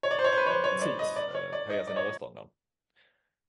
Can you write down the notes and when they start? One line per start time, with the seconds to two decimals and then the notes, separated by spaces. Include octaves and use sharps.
0.03 C#5
0.11 D5
0.19 C5
0.24 C#5
0.33 C5
0.37 B4
0.46 C#5
0.51 C5
0.64 C#5
0.82 D5
0.99 D#5
1.16 D5
1.35 C#5
1.53 D5
1.70 D#5
1.87 D5
1.96 C#5